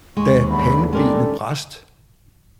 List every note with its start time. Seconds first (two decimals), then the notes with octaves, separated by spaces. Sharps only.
0.17 D#2 G#3 C#6
0.50 E2 D3 B5
0.93 G#3 C#4 D4 G4 A4 A#4 D5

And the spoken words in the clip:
da pandebenet brast.